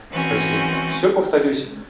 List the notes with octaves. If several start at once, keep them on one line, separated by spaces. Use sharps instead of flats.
E3 C4 C#4 F#4